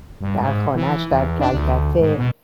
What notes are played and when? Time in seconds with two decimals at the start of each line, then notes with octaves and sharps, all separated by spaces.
0.21 G2
0.40 G#2
0.75 E3
1.11 E2
1.40 D4
1.53 D2
2.00 G#2
2.17 B2